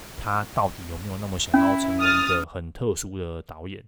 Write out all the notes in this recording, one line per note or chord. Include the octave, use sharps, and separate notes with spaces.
C#4 E4
D#6 F6 A6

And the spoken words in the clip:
他到底有没有那么想要成为一个很特殊的导演？